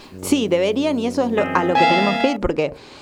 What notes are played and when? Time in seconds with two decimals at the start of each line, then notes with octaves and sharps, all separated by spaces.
0.13 F#2
1.38 E3 C4 G#4
1.75 A#3 E5 F5 G#5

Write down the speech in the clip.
Sí, deberían y eso es lo- a lo que tenemos que ir, porque